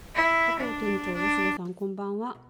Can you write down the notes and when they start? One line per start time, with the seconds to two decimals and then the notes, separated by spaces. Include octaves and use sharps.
0.15 E4
0.60 D4
1.14 D4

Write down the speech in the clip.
佐藤店長吉部さんこんばんは。